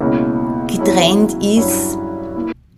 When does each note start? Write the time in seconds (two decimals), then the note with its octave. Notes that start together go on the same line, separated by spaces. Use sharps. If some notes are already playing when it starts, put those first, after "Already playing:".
0.01 C#2 B2 A#3 C#4 E4
0.79 E2 C#3 F#3 C#4 E4
1.57 G2 F#3 C#4 E4
2.36 A#3 E4